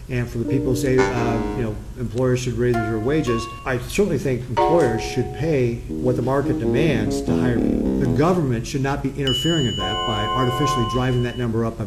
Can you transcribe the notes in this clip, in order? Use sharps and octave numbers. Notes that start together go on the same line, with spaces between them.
D4 A#4
G2
G#2
F4
C#5
F4 G#4 D5 F#5 A#5
D#2
D#3
A#2
F1
C#3
E2
D1
C2
E2
F#7
F2 F#5 C6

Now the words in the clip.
And for the people who say, uh, you know, employers should raise their wages, I certainly think employers should pay what the market demands to hire people. The government should not be interfering in that by artificially driving that number up by